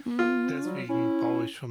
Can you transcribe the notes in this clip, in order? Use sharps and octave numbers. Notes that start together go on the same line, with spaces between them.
F4
F#3 G3
C#4 E4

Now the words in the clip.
Deswegen baue ich schon